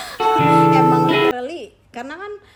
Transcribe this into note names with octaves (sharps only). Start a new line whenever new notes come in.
F#4 A4
C#3 E3 D4
E4 F#4 G#4